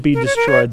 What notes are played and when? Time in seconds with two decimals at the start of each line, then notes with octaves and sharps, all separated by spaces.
0.14 A#4
0.25 C#5
0.36 A#4
0.48 C#5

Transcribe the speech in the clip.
be destroyed.